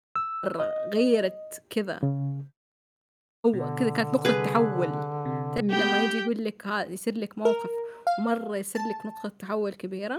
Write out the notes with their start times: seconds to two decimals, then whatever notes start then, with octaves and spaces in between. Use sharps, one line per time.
0.16 E6
0.60 D#5
2.03 C#3
3.53 B2 D3
4.25 C3 G3 G#4 B4 F#6
5.25 C3
5.70 A3 B3 G4 G5
7.45 A#4
8.07 F5
8.75 A5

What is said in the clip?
مرة غيرت كذا. هو كذا كانت نقطة تحول. تعرف. لما يجي يقول لك هذا يصير لك موقف ومرة يصير لك نقطة تحول